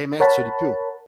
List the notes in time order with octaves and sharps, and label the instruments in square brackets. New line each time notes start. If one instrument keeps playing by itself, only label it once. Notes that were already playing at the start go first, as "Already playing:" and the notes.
[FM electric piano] A#4 C#5 F#5 A5 B5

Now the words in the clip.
emerso di più,